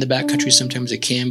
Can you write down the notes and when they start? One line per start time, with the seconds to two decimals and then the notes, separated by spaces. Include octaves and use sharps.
0.18 D4